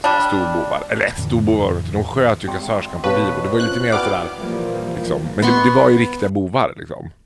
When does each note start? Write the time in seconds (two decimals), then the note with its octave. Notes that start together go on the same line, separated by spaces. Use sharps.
0.04 G3 D4
1.17 F2 A2 D3 E3
2.47 G#1 G5 C6
3.04 A1 B2 B4 C#5 F5 A5 C#6
3.60 C4 C#4 F4 F#6
3.92 B3 E4 F#4 D5 G5 D6 F6
4.38 A#2 E3 F3 G3 A#3
5.42 B3 C6 C#6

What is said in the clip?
storbovar. Eller storbovar var de inte, de sköt ju kassörskan på Vivo. Det var ju lite mer sådär, liksom. men det, det var ju riktiga bovar liksom.